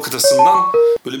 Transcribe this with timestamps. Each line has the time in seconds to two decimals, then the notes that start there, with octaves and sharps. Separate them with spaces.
0.24 C#5
0.39 A5
0.54 C#6
0.74 A#4